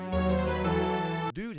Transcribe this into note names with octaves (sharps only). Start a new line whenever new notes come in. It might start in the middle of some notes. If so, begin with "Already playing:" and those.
Already playing: F#3
D#2 C#5
C5
F#3
B4
E3 A4
E3